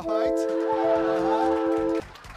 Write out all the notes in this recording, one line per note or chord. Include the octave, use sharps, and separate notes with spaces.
E4 A4 C5 E5
A5
G5
E5
G5
A5
G5
G5